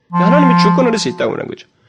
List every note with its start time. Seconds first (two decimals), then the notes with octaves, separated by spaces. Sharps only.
0.13 F3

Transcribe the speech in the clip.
하나님의 주권 아래서 있다고 하는 거죠.